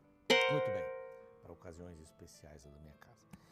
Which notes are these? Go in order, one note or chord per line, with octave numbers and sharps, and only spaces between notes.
A#4 C5 F#5